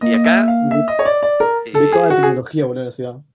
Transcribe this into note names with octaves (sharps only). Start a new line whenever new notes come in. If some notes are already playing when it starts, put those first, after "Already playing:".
A#3 D#5
D#5
E5
F5
E5
D#5
C#5
D5
D5
A#4
A4
G#4
F#4
G#4